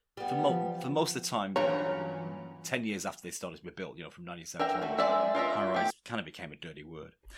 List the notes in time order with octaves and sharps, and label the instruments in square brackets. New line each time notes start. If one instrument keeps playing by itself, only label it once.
[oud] G3 B3
[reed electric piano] F3
[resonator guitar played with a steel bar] G2 A#2 A#5 [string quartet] E3 F#3 C#4 [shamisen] C#5
[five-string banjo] A#4 E5 G5 A#5
A3 F#4
G#3 C4 D5 E5
F4 A#4 D#5 E5
A3 G4